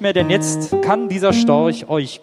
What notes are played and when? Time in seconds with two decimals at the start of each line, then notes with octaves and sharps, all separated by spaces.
0.19 D#3
0.72 G4
1.30 A#3